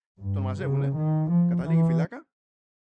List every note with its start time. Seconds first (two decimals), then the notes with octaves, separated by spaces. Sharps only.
0.21 G2
0.64 C#3
0.97 D#3
1.31 F3
1.64 E3